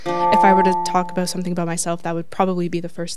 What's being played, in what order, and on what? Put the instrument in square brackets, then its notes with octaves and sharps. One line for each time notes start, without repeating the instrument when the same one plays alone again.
[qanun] F3 D4